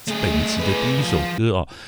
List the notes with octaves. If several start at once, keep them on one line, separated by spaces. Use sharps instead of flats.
A3 G#4
G#4 B4
F3